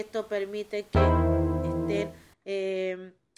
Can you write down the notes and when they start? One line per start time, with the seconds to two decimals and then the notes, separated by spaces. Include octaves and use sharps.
0.95 E2 D#3 E4 C5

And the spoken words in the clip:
esto permite que estén, eh,